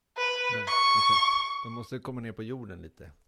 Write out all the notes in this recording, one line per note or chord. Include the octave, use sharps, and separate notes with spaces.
B4
C#6